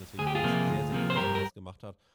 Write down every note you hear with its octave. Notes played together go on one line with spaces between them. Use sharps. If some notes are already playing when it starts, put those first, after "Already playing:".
D2 G#4
G4
F4 G#4
C3 F3 A#3
D2
C3 F3 A#3
C5
G2 G4 A#4
A#4